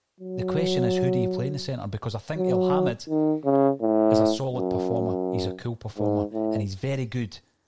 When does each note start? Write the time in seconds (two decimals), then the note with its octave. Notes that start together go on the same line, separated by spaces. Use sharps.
0.20 F#3
2.37 F#3
3.10 D#3
3.45 C#3
3.81 A2
4.53 F#2
5.98 G#2
6.33 A2